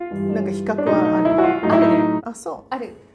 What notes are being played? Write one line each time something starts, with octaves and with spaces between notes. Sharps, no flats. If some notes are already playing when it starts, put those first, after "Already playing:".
Already playing: F4
G2 E3 G3
D4
B2 F#3 A3 D#4
D#4
E4
F#4
F4
A2 F#3 A3 D#4
E4
D#4